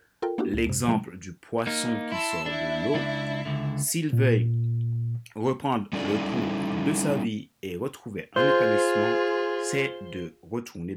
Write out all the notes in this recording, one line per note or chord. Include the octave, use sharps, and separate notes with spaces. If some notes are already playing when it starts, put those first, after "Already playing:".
F4 A4 A#4 G5
A#3 B3 D4 E4 F#4 G4
C#2
F#2 C3
B2 F3 G#3 A3
A#3 D#4
E4 A5 C6 E6
D4 E4 E5
C#2 D4
C#2 D3
A#2
G3 C#4 D#4 E4 A4 D5
F4 G#4 C5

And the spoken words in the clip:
L'exemple du poisson qui sort de l'eau, s'il veut reprendre le cours de sa vie et retrouver un épanouissement, c'est de retourner